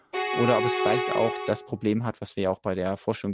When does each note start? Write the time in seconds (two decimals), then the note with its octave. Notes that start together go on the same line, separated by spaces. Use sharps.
0.13 F#4 G#4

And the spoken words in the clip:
oder ob es vielleicht auch das Problem hat, was wir ja auch bei der Forschung